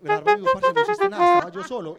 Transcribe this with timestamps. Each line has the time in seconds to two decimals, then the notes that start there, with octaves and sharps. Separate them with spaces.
0.09 G#4
0.27 G#4
0.46 C5
0.63 C5
0.76 A#4
0.88 G#4
1.00 G4
1.19 F4